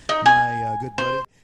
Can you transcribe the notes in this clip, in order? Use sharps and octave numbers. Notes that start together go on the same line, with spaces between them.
D#4
G#5
C5